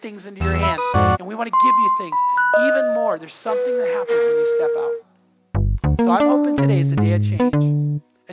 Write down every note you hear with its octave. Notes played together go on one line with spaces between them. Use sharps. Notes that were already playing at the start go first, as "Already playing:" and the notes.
E2 E6
E5 B5
B4 D#6
F2 G#2 F#4 D5 F#6
C6
B5
F#6
D#5
B4
A#4
G1
D2
A#3
D4
C#3
G#2
B3
D3